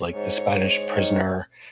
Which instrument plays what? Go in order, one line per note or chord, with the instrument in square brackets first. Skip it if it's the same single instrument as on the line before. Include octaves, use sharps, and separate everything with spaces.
[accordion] G#2 [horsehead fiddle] C#5
[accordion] G#2
D#3